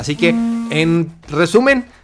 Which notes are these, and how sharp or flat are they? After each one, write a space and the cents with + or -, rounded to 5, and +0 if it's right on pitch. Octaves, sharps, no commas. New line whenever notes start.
A#3 -15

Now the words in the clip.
Así que, en resumen,